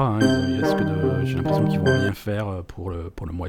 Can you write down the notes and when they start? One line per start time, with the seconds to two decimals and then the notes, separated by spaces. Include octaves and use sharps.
0.21 C3 G6
0.62 D#3 G3
1.03 C3
1.45 D#3 G3
1.86 C3 G6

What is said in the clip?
Hein. Ils, ils, risquent de, j'ai l'impression qu'ils vont rien faire pour le, pour le mois